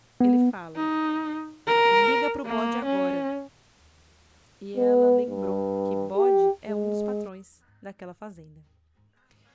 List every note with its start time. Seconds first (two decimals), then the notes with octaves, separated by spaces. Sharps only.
0.21 B3
0.76 D#4
1.67 A#4
2.46 A#3
2.85 C#4
4.76 B3
5.30 G2
6.16 G4
6.69 G#3